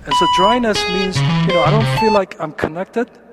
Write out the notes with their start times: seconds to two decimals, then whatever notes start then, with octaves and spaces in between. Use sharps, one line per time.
0.12 B5
0.76 G#4
1.16 C#3
1.29 E3
1.50 C5
1.66 D3
1.81 C3
1.97 A5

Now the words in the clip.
And so dryness means, you know, I don't feel like I'm connected